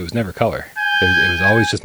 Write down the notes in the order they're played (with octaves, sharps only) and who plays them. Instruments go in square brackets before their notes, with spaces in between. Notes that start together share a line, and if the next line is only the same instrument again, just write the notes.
[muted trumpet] G#5 [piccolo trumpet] G6